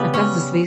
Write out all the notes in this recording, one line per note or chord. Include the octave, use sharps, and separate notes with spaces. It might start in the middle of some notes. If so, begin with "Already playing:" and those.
Already playing: C#3 G3 B3 B4
C#4 C#5